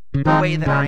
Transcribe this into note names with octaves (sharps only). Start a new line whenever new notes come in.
C#3
D#3 F3 G#3 C4 D#4
A#2 C#3 G#3 C#4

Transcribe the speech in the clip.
the way that I